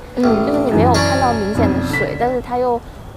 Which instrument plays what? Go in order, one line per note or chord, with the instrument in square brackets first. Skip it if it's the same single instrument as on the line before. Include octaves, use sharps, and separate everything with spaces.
[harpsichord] A1
[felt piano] F#2 E3
[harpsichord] C#4 D4
[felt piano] B1 F2
D3 B6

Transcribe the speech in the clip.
嗯，就是你没有看到明显的水，但是它又